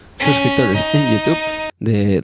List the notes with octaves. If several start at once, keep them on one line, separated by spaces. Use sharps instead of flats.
C#4
D#4